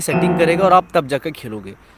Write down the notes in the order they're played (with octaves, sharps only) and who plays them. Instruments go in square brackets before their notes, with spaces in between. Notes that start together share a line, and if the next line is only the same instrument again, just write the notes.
[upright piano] D#2 F3 F#3 E5 D#7 E7